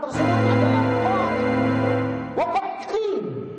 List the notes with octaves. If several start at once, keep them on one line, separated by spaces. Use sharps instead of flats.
D#2 A2 C4 B4 F5 C7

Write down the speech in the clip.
tersebut adalah qari waqtin.